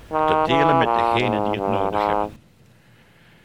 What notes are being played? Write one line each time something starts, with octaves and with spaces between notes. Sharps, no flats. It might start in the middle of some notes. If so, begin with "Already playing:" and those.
D#3
E3
A#2
G#2
G2
G#2